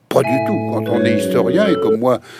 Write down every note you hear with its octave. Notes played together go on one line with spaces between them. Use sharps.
A2 E5 G#5
G#2 B4
C#5
B4
F#2
G#4
A4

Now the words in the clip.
Pas du tout. Quand on est historien et comme moi,